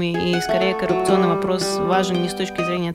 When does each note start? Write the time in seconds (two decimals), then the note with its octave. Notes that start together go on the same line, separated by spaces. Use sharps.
0.14 G#4
0.33 F#5
0.49 A3
0.61 A4
0.89 F#3
1.08 G3
1.61 G3
1.92 B3
2.14 G5
2.58 D#5